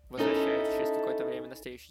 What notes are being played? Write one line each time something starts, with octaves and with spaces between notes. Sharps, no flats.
C#4 D#4 E4 A4